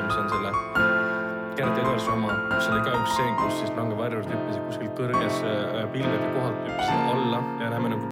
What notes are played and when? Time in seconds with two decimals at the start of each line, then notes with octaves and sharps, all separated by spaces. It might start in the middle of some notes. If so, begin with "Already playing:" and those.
Already playing: A2 F3 A3 C4 F6
0.10 D#6
0.32 C6
0.54 C#6
0.75 A2 F3 A3 C4 F6
1.63 A2 F3 A3 C4 D#6
1.85 C6
2.07 C#6
2.29 F6
2.51 A2 F3 A3 C4 F6
2.72 D#6
2.94 A#5
3.11 A#5
3.16 C6
3.38 C3 F3 A3 D#4 C6
4.26 C3 F3 A3 D#4
5.13 C3 F3 A3 D#4 C#6
6.00 C3 F3 A3 D#4
6.69 F5
6.79 F#5
6.88 C#3 F3 A#3 A5
7.76 C#3 F3 A#3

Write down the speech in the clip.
mis on selle Garrett Edwardsi oma, kus oli ka üks stseen, kus siis langevarjurid hüppasid kuskil kõrges äh, pilvede kohalt, hüppasid alla ja näeme nagu